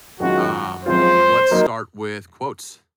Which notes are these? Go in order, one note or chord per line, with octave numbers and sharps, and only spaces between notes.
F#2 D#3 G#3 C#4 F4 F#4
F#2 F3 G#3 C4 F4 C5
F#3 A#3 D#4